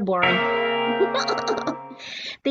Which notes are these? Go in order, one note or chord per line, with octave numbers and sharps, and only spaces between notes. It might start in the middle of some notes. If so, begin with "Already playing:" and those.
C#3 A#3 C4 A#4 E5